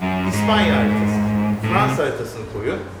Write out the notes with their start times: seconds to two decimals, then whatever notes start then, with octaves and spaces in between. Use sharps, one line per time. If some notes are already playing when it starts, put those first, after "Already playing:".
Already playing: F#2
0.33 G#2
1.64 A2
1.78 C3